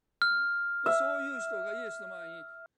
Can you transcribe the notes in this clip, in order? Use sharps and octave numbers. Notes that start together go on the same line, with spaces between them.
F6
E5